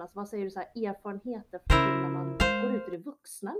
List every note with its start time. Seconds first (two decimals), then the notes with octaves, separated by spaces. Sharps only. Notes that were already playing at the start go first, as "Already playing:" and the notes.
1.70 C#3 E4 A#4 C5
2.40 G#3 C5 F5